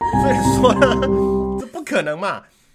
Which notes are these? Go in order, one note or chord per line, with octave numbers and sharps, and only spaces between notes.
A#5
C2 G#5
C2 A#5
C3 C6
G3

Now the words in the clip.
所以说，可能嘛，